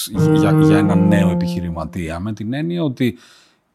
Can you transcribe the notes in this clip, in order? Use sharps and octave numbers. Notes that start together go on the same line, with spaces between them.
D#3
D#3
F3